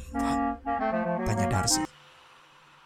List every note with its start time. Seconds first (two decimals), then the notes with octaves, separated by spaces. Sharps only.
0.14 A#3 C#4
0.66 A#3 C#4
0.79 A3 C4
0.92 F3 A3
1.05 F3 A3
1.18 F#3 A#3
1.35 F#3 A#3
1.52 A#3 C#4
1.69 C4 D#4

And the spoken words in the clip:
mbak? Tanya Darsim.